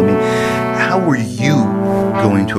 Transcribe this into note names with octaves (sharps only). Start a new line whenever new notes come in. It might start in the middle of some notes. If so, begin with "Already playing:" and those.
Already playing: B2 F#3 A3 A4
A2 G3
G3 G4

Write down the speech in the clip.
I mean, how were you going to